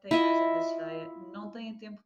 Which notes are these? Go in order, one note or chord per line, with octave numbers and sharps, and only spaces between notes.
E4 F4 D#5 E5